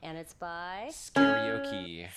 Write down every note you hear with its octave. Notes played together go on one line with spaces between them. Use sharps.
C#4